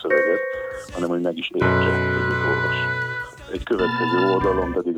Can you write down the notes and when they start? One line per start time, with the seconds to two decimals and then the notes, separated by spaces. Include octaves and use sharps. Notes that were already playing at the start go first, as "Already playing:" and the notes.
0.10 B4 C5 C#6 G6 A#6 C#7
1.62 F#2 B2 A4 B4
3.79 B2 A#3 B3 A5 B5 F6 A6
4.41 C#2 C5 D5